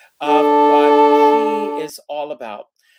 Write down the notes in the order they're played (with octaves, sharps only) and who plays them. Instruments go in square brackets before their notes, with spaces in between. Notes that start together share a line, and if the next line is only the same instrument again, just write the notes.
[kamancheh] D4 A4